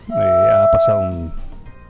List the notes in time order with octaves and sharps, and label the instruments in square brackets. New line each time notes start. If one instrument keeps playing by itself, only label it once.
[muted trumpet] E5